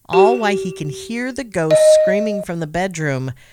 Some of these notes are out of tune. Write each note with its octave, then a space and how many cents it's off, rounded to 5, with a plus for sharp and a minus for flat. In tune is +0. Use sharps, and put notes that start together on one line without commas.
G4 -35
D#5 -5